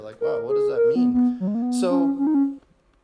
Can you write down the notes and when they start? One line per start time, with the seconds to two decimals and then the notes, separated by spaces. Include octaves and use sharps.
0.21 A#4
0.49 G#4
0.76 A#4
0.96 B3
1.14 B3
1.40 F#3
1.47 G#3
1.55 A#3
1.62 B3
1.90 C#4
2.19 C#4
2.27 D#4
2.35 C#4